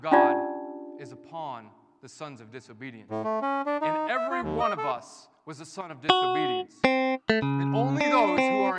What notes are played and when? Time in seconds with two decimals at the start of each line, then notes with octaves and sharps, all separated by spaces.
0.11 C#4 D4 F4 G4 D5 A5
3.10 A2
3.24 A3
3.42 C#4
3.66 D4
3.81 D#4
4.15 E5
4.31 F4
4.43 D#2
4.60 D#5
4.78 A4
6.10 F#4
6.85 C4
7.30 A3
7.42 C#3
8.01 D4
8.38 C4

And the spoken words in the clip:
God is upon the sons of disobedience. And every one of us was a son of disobedience. And only those who are